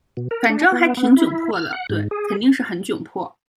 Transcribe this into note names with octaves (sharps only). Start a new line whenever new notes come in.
B2
A#4
D4
B3
B3
E4
F6
F#5
G#2
G#4